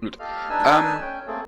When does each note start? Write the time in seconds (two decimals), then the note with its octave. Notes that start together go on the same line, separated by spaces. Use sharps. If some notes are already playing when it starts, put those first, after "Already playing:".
0.19 G4 A4 D#5 F5 F6
0.49 D4 D#4 A4 B4 G#5 E6
1.01 C#4 G5
1.27 A3 A#3 C4 G#4 A4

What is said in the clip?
Ähm,